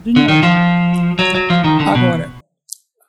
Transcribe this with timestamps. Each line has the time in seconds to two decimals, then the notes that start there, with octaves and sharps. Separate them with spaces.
0.16 D3
0.28 D#3
0.43 F3
1.19 F#3
1.35 F#3
1.50 F3
1.64 D#3
1.80 D3
1.95 B2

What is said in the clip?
de novo. Agora,